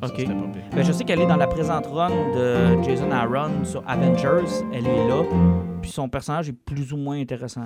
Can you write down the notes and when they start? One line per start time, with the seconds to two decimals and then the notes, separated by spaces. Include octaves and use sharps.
0.09 D5
0.25 A#2 G3 D4
0.70 D2 C3 F3
1.17 A#2 F3 C4 C5
1.62 C3 A#3 D4
2.08 G2 D3 A#3 D4 A#4
2.54 F2 F3 C4 G4
2.66 A#4
2.78 F4
2.89 G4
3.00 D2 D3 G3 C5
3.46 F2 C3 G3 C4
3.92 D2 C3 F3 A#3 D5
4.03 C5
4.14 D5
4.26 C5
4.38 D2 D3 G3 C5
4.84 D2 D3 A#3 C5
4.98 A#4
5.10 G4
5.24 A#4
5.30 F2 F3 C4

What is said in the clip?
Ok. Ça, c'était pas pire. Ben, je sais qu'elle est dans la présente run de Jason Aaron sur Avengers. Elle est là. Puis son personnage est plus ou moins intéressant.